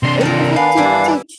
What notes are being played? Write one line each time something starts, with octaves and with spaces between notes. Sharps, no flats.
C3 D4 C6
A#2 D#3 A4 A#4
B3 D4 F5 G#5 B5
G2 E3 G3 D4 E4 G4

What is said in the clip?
诶，他说这这